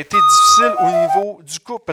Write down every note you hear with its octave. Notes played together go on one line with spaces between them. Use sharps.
D#6
D#5
F#5
E5
G5